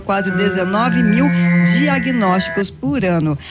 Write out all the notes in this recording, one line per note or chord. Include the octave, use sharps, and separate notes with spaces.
F#6
F#3 G6
F3 G#6
A6
D7
C#7
C7
B6
B6
A#6
E3 A6
G#6